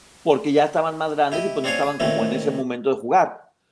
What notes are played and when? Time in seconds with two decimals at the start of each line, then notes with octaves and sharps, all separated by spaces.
1.32 E4 G4 D#5
1.64 C4 D4 G#4 C#5 F5 G#5
1.83 G#4
2.00 A#2 D#3 E3 A3 C4 C#4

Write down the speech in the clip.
porque ya estaban más grandes y pues no estaban como en ese momento de jugar